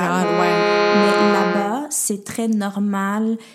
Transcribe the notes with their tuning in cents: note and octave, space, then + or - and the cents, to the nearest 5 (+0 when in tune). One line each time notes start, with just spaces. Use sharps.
F3 +0 G#3 +0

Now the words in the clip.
Montréal, ouais. Mais là-bas, c'est très normal